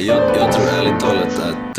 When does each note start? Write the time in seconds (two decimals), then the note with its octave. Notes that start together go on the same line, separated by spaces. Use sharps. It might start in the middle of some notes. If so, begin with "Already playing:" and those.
0.08 E2 D3 A3 D4 D5
0.18 C5
0.28 B3 B4
0.41 G4
0.47 B2 G3 C4 A4
0.66 A4
0.85 G2 F3 A3 A4
1.04 B3 B4